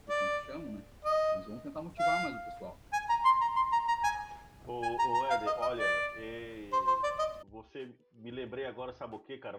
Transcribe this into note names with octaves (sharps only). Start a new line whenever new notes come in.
D5
D#5
F5
G#5
A#5
C6
A#5
C6
A#5
A#5
G#5
G#5
A#5
A#5
F5
D#5
D#5
D5
C5
C5
D5
D#5